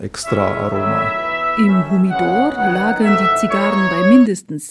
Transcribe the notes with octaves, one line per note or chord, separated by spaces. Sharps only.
A2 G#3 C#4 E4 E5
D#3 F#3 A3 E4 E5
E3 B3 E4
F#2 D#3 A3 C#4
C#3 E3 G#3 F#5
D#3 F#3 B3 D#4 F#5
G#2 D#3 A3 E4 E5
E3 B3 D#4 C#5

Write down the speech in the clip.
extra Aroma. Im Humidor lagern die Zigarren bei mindestens